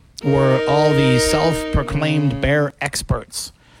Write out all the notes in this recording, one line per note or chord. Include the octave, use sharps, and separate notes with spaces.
D#4 A#4
C#3